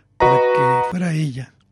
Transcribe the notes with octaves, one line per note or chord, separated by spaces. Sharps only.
F#4 B4 D#5 A#5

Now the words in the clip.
para que fuera ella